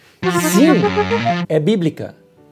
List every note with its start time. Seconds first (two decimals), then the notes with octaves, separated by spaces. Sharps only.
0.23 F3 F#4
0.34 F4
0.38 F3 D#4
0.52 F#3 F4
0.67 F3 F#4
0.81 F#2 G#4
0.96 G#4
1.10 G#2 A#4
1.20 A#2 F5
1.29 F3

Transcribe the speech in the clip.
Sim, é bíblica.